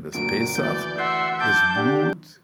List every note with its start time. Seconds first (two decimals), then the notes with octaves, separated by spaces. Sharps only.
0.14 F#1 D2 A#2 D7
0.58 D2 E3 D5 G6
0.99 E5 F#5 C6
1.40 A5 D6 G6
1.76 D4 G4 D5 F#5 G5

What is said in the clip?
das Pesach, das Blut